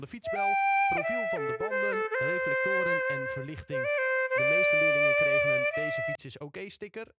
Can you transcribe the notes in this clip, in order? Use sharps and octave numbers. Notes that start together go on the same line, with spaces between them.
E5
G5
D5
E5
A4
A4
C5
A4
A4
C5
C5
D5
C5
C5
D5
E5